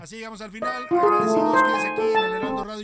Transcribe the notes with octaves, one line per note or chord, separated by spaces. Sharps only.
D#5
F4
G#4
A3
D#4
C5
G#5
A4
A5
C4